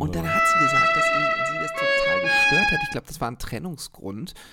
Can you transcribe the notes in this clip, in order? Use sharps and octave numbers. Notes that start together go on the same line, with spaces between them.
E5
C#5
G#5